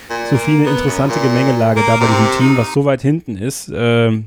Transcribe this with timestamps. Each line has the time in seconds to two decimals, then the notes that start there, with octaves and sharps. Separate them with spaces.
0.10 A#2
0.34 A#3
0.66 B3
0.87 F#2
1.09 A#2
1.76 A#3
2.01 C3
2.41 D#4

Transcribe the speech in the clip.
Sophie eine interessante Gemengelage da bei diesem Team, was so weit hinten ist, äh,